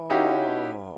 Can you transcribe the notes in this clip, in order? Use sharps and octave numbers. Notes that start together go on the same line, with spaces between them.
C#4 D#4 E4 F#4 G4 F5